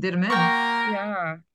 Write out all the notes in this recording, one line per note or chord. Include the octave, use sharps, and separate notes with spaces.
A#3 F#4 A#4 G5 C#6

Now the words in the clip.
did him in. Yeah.